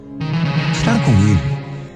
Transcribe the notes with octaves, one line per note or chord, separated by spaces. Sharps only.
D#3
E3
C#3
D#3
E3
D#3
C#3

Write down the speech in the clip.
Estar com ele,